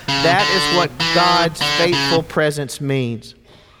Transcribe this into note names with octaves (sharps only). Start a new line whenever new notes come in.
C#3
D3
E3
D3
C#3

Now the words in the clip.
that is what God's faithful presence means.